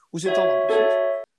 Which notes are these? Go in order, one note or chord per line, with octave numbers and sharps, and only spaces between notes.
F#4 C#5 E5
F#4 A4 C#5 E5